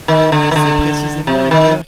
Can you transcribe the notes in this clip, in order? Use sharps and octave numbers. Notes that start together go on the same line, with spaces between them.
D#3
D3
D#3
D3
C3
D#3